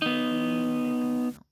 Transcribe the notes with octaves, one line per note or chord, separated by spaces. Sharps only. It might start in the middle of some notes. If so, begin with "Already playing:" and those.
B3 D#4